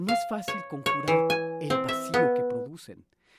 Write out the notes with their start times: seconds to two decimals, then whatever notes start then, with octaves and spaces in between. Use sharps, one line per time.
0.08 F5
0.48 C#5
0.86 C#5
1.08 E3
1.30 G#5
1.70 C4
1.89 E5
2.14 B3